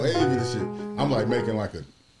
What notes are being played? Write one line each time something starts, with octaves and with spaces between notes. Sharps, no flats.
F4
B2 F#4
B2
G#3
G#3
C#2
B2
G#4
G#3 A#4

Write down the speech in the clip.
waving the shit?" I'm like making like a,